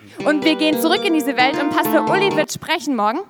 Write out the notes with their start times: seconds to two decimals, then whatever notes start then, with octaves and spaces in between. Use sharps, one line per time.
0.20 G3
0.42 B4
0.73 A#3
0.96 D6
1.39 D#4
1.54 F4
1.85 A3
2.07 D#3
2.31 G3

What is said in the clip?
Und wir gehen zurück in diese Welt und Pastor Uli wird sprechen morgen.